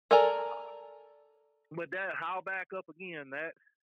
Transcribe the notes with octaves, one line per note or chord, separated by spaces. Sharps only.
A4 A#4 D5 G#5 A#5